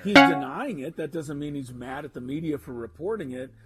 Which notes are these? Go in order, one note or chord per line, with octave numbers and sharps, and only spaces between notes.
C#4 C#5 F5 F#5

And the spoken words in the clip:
He's denying it. That doesn't mean he's mad at the media for reporting it.